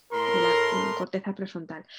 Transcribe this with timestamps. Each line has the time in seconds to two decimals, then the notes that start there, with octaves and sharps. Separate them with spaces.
0.13 A2 A#4 C6